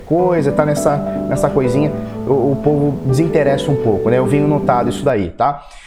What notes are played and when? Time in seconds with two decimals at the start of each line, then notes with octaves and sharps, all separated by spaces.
0.19 E3 B4
0.38 G2
0.49 D5
0.58 G2
0.68 D5
0.77 D2 E5
0.96 G3
1.06 E5
1.15 D2
1.35 G3 D5
1.54 G3
1.64 B4
1.73 A2
1.92 A2
2.12 A3
2.32 A3
2.50 A3
2.70 E2
2.89 E2
3.08 D2 G4
3.28 G3 A4
3.47 D2 B4
3.58 B4
3.66 B2 A4
3.86 B2
3.96 A4
4.05 G3
4.24 G2 G4
4.43 E3
4.63 G2
4.82 D2